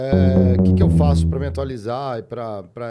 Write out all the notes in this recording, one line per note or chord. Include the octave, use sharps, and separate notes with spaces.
F#2
F#2
F#2
E2